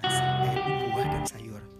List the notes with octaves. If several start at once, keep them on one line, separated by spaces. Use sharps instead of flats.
C2 F#4
G4
D2